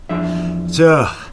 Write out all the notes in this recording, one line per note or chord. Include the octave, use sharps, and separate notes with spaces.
E2 F3 D4 E5